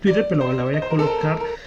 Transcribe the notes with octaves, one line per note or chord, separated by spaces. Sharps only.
D5
C5
D#5
C5
A#4
A4
A#4
A#4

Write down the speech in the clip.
Twitter, pero la voy a colocar